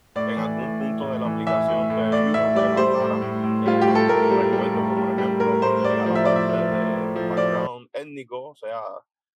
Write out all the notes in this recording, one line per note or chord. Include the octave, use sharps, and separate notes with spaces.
A2 D5
E3
A2
A2
A2
E3
E3 E5
A2
A2
A2 D5
A2 E5
G3 D5
G3 C5
A2
A2
A2
G3 F4
G4
A2
A4
A2 A#4
G3
G3
A2
G3
G3
A2 A#4
A2 C5
A2 D5
F3
E5
F3 D5
E5
F3
A2
A2
F3
F3 D5